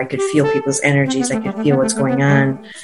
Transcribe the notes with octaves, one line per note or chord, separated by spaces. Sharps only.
G4
A4
C4
B3
A3
G3
A3
B3
A3
A3
B3
G3
A3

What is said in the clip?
I could feel people's energies, I could feel what's going on.